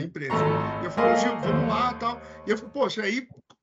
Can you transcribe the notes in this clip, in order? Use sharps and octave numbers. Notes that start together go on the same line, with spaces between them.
G#1 A3 A4 A#5 C#6
A3 A#3 G#4 A#4 D#5 F5
D#2 A3 C5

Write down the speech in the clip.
empresa. E eu falo, Gil, vamos lá, tal. E eu fico, poxa, aí